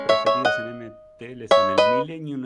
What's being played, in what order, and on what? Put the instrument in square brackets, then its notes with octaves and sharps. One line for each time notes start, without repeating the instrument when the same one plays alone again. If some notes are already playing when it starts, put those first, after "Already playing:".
Already playing: [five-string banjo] G#3 C#4
C#5 E5
C#5 E5
D#5 F#5
C#5 E5
B4 D#5